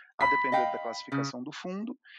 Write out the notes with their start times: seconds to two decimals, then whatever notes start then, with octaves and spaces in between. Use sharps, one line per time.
0.21 B5 B6
0.52 D#5 F5 G5
1.12 C#3